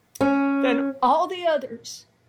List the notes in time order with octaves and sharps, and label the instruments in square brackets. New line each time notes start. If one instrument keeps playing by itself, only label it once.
[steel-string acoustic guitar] C#4